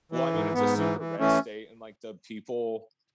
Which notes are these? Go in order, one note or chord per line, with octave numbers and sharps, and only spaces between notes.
E3
G#2
G#2 B3
E3
E3
E3 A3 C#4